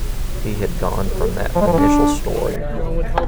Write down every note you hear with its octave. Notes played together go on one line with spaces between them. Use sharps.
F3
G#3
F3
E3
D4